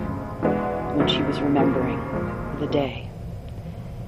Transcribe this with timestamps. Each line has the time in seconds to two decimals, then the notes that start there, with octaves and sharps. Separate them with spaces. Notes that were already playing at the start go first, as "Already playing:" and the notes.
Already playing: D2 C#3 F3 G#3
0.43 E3 G#3 B3 D4 F#4
1.00 D2 C3 D#3 F#3
1.57 D#2 C#3 F3 A#3
2.13 A#2 F3 G#3
2.70 B2